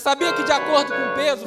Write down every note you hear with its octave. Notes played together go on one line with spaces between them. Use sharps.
C#3 E3 G#3 C#4 A#4 C5
C3 D#3 F#3 A#3 D4 B4 C#5
C#3 F#3 A3 D4 B4 C#5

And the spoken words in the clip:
sabia que de acordo com o peso